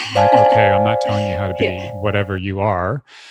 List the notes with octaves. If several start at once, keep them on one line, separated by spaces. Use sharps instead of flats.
C5 D5 F5 G#5 A5